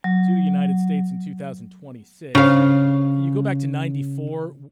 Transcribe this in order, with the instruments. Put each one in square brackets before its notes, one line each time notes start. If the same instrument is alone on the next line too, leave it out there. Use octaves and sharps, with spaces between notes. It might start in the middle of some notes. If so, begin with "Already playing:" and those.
[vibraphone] F#3
[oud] C#3 F5